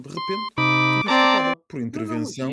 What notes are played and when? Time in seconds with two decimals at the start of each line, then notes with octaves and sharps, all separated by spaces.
0.17 C6
0.58 C3 D#4 B5 D6
1.08 C4 D5 A5 A#5 D6